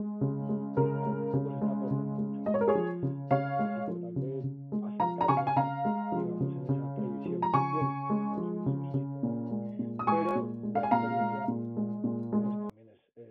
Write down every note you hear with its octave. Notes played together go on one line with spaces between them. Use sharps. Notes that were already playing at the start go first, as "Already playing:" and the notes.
Already playing: G#3
C#3
G#3
C#3 A#4
G#3
C#3
G#3
C#3
G#3
G#3 D#5
C#5
A#4
G#4 C#5
F3
C#3
C#3 C#5 F5
G#3
F3
C#3
C#3
G#3
F3 F5 A#5
A#5
C#3 G#5 C#6
F5
G#5
C#3 F5 A#5
G#3
F3
C#3
C#3
G#3
F3
A#5
C#3 G#5 C#6
C#3
G#3
F3
C#3
C#3
A#2
G#3
A#2
D#6
G#3 G#5 C#6
A#2
G#3
F5
G#5
A#2 F5 A#5
G#3
A#2
G#3
A#2
G#3